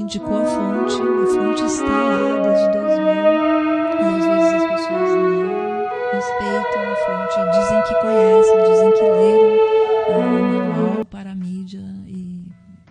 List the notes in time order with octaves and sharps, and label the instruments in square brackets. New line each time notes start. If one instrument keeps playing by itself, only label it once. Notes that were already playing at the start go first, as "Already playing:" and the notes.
Already playing: [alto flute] E4
[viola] B3 [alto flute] D#4
[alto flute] E4
F#4
G#4
F#4
[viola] D#4
[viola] C#4 [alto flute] G#4
[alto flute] G#4
B4
C#5
D#5
[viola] D#4
[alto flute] E5
[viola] E4
F#4
[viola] G#4 [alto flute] F#5
[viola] B4
[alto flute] E5
D#5
C#5
D#5
E5
[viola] B4
[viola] A4 [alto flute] E5
[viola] A4
[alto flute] E5
D#5
[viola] A4 [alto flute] C#5
[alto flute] F#5
E5
D#5
[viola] B3 [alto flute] C#5
[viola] A3